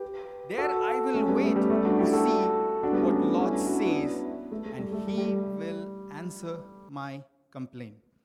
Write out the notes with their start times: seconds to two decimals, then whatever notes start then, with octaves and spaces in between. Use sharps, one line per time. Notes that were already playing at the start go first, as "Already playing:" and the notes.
Already playing: G4 B4
0.58 F#4 A4
1.14 A3 C#4
1.28 G3 B3
1.42 A3
1.56 G3
1.70 A3
1.85 D4 F#4
1.98 E4 G4
2.12 F#4 A4
2.83 D4 F#4
2.92 G3 B3
3.02 A3 C#4
3.38 C#4 E4
3.52 D4 F#4
3.66 D4 F#4
3.76 C#4 E4
3.86 B3 D4
4.52 A3
4.65 A3
4.79 G3
4.93 A3
5.07 G3
5.18 G3